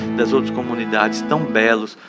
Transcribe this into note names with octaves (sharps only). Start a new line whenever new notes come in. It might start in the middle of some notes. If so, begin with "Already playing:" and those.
Already playing: A2 E3 A3
A2 E3 B3 E4 B4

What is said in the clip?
das outras comunidades tão belos,